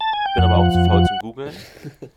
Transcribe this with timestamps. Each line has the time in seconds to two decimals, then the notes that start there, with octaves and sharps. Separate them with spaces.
0.01 A5
0.13 G#5
0.26 G5
0.38 F2 F#5
0.56 F3
0.75 F2
0.93 F3